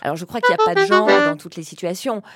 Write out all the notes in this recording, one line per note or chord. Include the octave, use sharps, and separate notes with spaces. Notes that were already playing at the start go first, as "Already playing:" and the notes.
B4
A4
G4
F#4
G3 B3 D4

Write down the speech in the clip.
Alors je crois qu'il n'y a pas de genre dans toutes les situations.